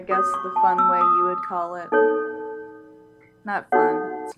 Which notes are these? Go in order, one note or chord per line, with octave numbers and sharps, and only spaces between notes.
F#4 C#5 D#6
C#6
A5
E6
D#6
D#4 A4 C#5
D#4 F#4 A4 C#5 F#5